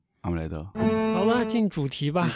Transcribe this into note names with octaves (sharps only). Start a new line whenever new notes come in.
A3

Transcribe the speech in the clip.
阿姆莱德，好了，进主题吧进。